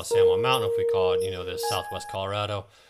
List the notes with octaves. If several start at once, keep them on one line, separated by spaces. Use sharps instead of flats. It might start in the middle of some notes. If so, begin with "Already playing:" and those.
A#4
G#5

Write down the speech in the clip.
it San Juan Mountain, if we call it, you know, this Southwest Colorado